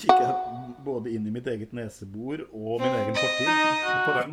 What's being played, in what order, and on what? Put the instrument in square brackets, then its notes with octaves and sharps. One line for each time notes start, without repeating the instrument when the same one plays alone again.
[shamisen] F#4
[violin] C4
D#5
[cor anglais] D#4
F#4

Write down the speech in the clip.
kikker jeg både inn i mitt eget nesebor og min egen fortid. På den